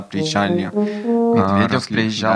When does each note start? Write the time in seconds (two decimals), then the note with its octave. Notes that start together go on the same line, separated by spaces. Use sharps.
0.15 D#3
0.45 F3
0.74 G#3
1.04 A#3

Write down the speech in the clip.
приезжали Медведев а, приезжал.